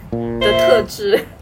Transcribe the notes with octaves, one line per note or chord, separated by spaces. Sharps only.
A#2
C5 E5